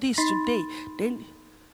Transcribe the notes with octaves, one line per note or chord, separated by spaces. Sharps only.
D#4 B5 C6 A6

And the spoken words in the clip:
this today, then